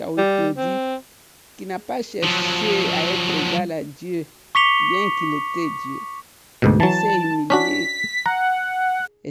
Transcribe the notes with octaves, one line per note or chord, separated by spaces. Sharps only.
G3
C4
F3 F#3
C#6 D6 B6 C#7 F7 G7
D2 G#2 B2
E3 F#3 A5
C#4 D4 F#4 B6
F#5 A#5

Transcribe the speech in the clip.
à 8 nous dit, qui n'a pas cherché à être égal à Dieu, bien qu'il était Dieu. Il s'est humilié. Et